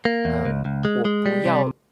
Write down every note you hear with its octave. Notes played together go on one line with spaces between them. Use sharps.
A#3
E2
C#2
C#2
G#3
G#3
G3
C3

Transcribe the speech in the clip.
嗯，我不要